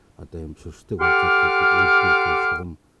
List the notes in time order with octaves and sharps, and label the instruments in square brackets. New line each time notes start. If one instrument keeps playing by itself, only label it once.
[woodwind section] G4 A4 F#5 C6 D6 F6